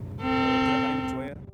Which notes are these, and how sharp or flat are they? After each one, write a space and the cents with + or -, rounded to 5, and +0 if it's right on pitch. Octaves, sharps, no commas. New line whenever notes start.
C4 +0 A4 +40